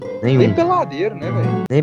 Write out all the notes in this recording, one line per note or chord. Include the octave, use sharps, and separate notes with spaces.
B4 C5
C#4
F3 E4
C#3
A#2 E3
F#3 A3 F#4